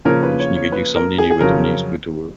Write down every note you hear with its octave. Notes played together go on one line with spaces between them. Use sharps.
C#3 F3 A#3 C#4 F4 A#4
B4
C#5
C#5
B4
A#4
G#4
G#4
F2 C#3 F#3 C#4 F4 A#4
A#4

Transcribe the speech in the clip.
То есть никаких сомнений в этом не испытываю.